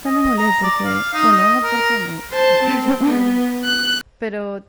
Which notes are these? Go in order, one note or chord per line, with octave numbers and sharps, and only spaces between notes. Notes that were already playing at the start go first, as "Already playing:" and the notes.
D#5
D#5
A#5
D5
F5
D#4
D#5
A#4
C5 A5
C4
B3
F#6